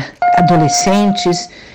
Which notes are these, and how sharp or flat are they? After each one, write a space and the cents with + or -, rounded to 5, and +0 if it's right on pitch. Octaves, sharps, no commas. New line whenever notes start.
F5 +30